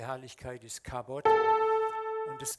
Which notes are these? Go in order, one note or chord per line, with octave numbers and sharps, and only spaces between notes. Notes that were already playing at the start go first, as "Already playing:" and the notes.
A4